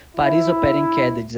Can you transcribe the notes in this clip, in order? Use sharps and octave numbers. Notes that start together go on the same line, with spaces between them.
E4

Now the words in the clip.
Paris opera em queda de